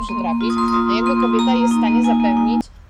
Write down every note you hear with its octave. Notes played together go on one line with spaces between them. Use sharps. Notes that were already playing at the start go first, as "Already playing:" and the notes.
Already playing: C6
A#3
A#3
F4
D#6
A#3 C6
D#6
F4
F4
A#3 C6
F4
A#3 A#5
A#3
D#4
A#3
A#3 G#5
A#3
D#4